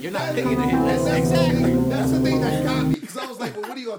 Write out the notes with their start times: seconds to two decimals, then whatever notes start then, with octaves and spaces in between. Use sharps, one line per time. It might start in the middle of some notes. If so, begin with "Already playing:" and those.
0.18 C3
0.44 D2 B3
0.72 E3 C4
0.97 D2
1.24 C3
1.50 D2
1.77 C3
2.03 D2
2.30 D#3